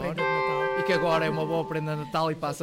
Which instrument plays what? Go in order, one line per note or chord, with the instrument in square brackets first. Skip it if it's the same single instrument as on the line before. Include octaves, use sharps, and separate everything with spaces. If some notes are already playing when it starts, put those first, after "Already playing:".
[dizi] G4 [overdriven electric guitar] C5 [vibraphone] A5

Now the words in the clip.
boa prenda de Natal e que agora é uma boa prenda de Natal e passa